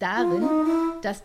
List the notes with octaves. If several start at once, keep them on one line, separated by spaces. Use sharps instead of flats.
F4
D#4
E4